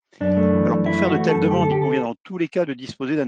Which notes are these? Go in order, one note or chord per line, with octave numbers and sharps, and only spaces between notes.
F#2 D4
A3
E3
F#2
A3 E4
E3
F#4
A3
A4
F#2
D3 G4
A4
D2 G4
A4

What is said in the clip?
Alors pour faire de telles demandes, il convient dans tous les cas de disposer d'un